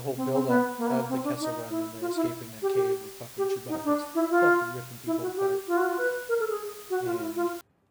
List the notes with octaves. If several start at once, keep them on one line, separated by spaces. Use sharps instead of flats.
C4
C4
B3
A#3
B3
A#3
C4
D4
D#4
E4
F4
E4
G4
G4
G4
D#4
D4
E4
F4
E4
F#4
G4
F4
F#4
F4
B4
A#4
A4
G#4
F#4
F4
E4
F4